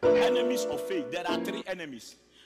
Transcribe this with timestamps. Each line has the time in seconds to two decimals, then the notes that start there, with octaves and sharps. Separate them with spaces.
0.03 F3 A3 D4 F4 A#4 B4
1.28 F3 A#3 C#4 E4